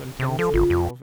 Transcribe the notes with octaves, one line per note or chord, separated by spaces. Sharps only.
C3
F3 A4
G#1 F4
F2